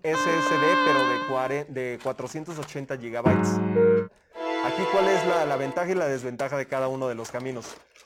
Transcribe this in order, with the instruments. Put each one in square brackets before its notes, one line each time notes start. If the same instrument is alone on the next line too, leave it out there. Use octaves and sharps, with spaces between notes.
[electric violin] D4 C5
[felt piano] G#2 F#3
[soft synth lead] A#4
[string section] E4 F#4 A4 B4 E5 F5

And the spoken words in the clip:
SSD, pero de, cuare- de 480 gigabytes. Aquí, ¿cuál es la, ventaja y la desventaja de cada uno de los caminos?